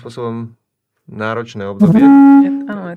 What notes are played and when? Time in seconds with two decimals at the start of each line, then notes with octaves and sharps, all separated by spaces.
1.80 G#3
1.87 E3
1.93 A3
2.00 C#4